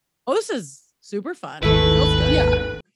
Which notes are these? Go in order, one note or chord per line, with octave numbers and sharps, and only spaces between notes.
G#1 D#2 A3 E4 B4